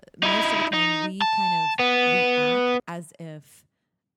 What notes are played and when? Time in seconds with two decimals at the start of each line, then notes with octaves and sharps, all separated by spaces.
0.23 D#4 E4
0.73 D#4
1.21 A5
1.79 B3